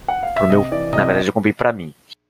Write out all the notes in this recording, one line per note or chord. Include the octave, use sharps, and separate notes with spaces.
F#5
F5
E5
C3 D#5
E3 D5
C3 D#5